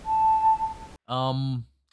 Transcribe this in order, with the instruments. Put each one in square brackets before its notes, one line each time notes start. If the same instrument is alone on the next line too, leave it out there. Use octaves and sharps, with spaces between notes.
[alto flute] A5